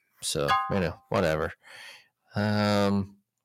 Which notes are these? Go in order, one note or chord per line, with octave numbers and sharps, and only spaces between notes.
G5 C6 D#6 F#6 G#6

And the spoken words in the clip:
so you know whatever. Um,